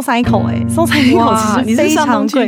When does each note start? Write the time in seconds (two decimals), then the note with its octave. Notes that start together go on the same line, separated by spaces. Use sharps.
0.24 F#2 A#2